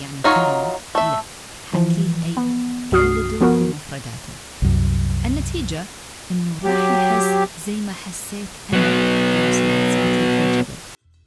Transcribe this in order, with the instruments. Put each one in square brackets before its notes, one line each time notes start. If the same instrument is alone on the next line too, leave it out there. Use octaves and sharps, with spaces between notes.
[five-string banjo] F#3 D#4 F4 C#5
A3 E5
[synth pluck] E3 F3
B3
C2 G2 F#4 D#6 F6 C7
F3 B3 F#4 A#4
[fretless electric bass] C2 F#2
[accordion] F#3 G4
[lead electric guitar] F#3 B3